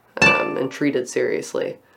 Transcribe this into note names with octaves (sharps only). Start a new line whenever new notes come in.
D5 A5